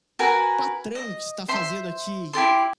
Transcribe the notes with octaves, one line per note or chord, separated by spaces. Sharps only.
F#4 A#4 B4 G#5
D#5
C5 E5 C6
E4 G4 A4 C6